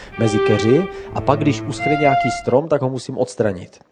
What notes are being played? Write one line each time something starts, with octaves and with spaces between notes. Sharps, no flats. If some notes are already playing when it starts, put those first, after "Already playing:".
G4
A2
F5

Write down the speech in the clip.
mezi keři, a pak, když uschne nějaký strom, tak ho musím odstranit.